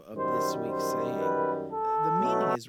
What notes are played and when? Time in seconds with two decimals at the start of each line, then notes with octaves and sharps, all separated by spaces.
0.15 F#2 D#3 G3 C5
0.67 C5
1.18 B4
1.71 A4
2.22 B2 F#3 A3